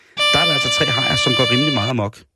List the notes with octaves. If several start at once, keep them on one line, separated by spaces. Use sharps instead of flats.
D5
D5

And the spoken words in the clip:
der er der altså tre hajer, som går rimelig meget amok.